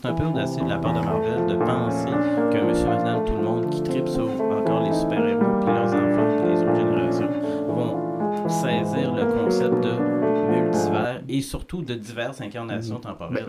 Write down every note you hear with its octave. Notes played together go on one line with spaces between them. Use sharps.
E3
C3
E2
E2
A3
F3
A#2
C#4
D4
A#3
F3
F4
A3
F3
D3
C4
C4
A3
E3
D#4
A#3
G3
A#2
D4
A3
F3
A#2
C#4
D4
A3
E3
F4
G#3
E3
G#2
B3
A#3
F#3
B2
D4
A3
F3
G#2